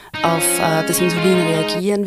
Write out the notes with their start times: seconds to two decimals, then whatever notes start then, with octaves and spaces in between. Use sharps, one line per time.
0.14 D#4
0.25 F3 C#4
0.61 G#3
0.98 D#4
1.16 F4
1.35 D#4
1.54 D#4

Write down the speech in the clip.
auf äh, das Insulin reagieren.